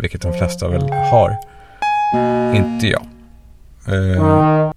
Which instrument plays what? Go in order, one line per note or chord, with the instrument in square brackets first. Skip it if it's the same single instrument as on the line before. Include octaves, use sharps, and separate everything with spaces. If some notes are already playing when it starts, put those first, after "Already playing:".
[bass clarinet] F3
C#3
[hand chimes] G5
[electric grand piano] G#5
[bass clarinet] B2 [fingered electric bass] A#3
[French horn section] D#3